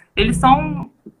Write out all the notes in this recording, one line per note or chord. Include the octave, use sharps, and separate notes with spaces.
D3 F3